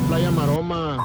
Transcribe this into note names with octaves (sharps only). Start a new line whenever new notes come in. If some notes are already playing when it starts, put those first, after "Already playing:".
Already playing: E2 C#3 F#3 B3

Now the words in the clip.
Playa Maroma.